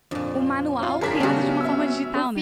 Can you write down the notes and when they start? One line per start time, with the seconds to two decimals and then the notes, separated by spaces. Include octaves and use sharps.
0.11 F2 A#2 D4
0.78 C#4 F4
1.01 F#3 D4 G4 G#4 A#4 B6
1.20 C#3 G3 A3 B3 C#4 F#4
1.61 E5 E6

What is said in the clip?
o manual criado de uma forma digital, o né?